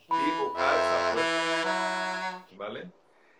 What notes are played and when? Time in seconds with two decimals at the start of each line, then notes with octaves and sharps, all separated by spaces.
0.11 E3 B5
0.56 F2 E5
1.16 E3 E4
1.64 F#3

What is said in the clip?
dibujar esa puerta, ¿vale?